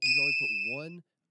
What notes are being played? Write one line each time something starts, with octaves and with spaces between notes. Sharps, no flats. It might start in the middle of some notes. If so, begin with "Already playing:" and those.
D#7 E7